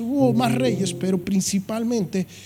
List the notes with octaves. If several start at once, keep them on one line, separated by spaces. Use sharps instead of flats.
C3
F3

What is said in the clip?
Hubo más reyes, pero principalmente